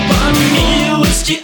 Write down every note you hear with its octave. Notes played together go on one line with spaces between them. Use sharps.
D4
E4